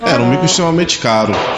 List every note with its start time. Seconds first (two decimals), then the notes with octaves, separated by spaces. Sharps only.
0.01 A#3
0.10 C#4
0.20 F#3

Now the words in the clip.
Era um micro extremamente caro.